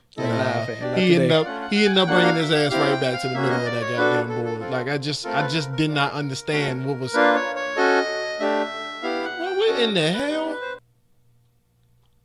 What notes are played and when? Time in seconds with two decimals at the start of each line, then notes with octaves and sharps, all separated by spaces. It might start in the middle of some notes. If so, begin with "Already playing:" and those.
0.17 C4 E4 A4 D#5
0.24 E5
0.32 D#5
0.81 D4 G4 D5
1.33 F5
1.44 A3 C#4 F4 F#5
1.61 F#5
1.76 F#5
1.86 G#5
1.92 G5
2.07 A#3 D4 F#4 F#5
2.23 F5
2.39 E5
2.55 F5
2.70 C4 E4 G4 F5
2.92 G5
3.13 F5
3.34 A#3 C#4 F#4 E5
3.50 D#5
3.65 D5
3.81 C#5
3.97 D4 F#4 A4 B4
4.29 A4
4.45 A4
4.60 C4 F4 A4
5.24 A3 C4 F4 A4 A#4
5.39 B4
5.55 A#4
5.72 A#4
5.87 D4 F4 G#4
6.51 A3 C#4 F#4
7.13 A#3 D4 F4 B4
7.35 C#5
7.56 C#5
7.77 C#4 F#4 A4 D#5
8.40 A3 D4 G4 E5
9.03 B3 E4 G4 F5
9.24 F#5
9.45 G5
9.66 C#4 F#4 A4 D#5
9.75 D5
9.82 D#5
9.98 D#5
10.13 B4
10.29 B3 D4 G4 B4
10.51 B4
10.61 C5